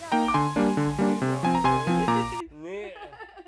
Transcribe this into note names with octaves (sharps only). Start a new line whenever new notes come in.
A#3 D#4 G5 A#5
D6
D3 G#5 C6
G3 A#3 D4
D3
G3 A#3 D4
C3
F3 C4 G#5
A#5
C3 G#5 C6
F3 C4
A#2 A#5 D6